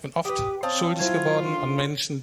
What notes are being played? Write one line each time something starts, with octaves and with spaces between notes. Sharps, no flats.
G4 B4 D#6
C4 C#5 F5 A5 D#6
F#3 E4 F4 C5 G#6
D3 C6